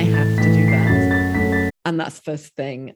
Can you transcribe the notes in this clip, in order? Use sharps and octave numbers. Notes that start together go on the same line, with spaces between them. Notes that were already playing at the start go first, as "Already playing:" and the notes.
Already playing: A2 E3 A3
A6
A2 E3 A3 B6
C7
B6
F#2 F#3 A3 A6
A6
F#2 F#3 A3 B6
A6